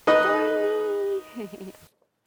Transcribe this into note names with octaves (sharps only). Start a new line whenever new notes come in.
D#4 B4 D#5 F#6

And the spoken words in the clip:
Join me!